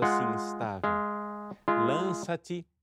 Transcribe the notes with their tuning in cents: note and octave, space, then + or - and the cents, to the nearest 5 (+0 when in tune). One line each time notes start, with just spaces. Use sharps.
G#3 +0 F4 +0 F#5 +5
G#3 +0 F5 -25
G#3 +0 F4 -25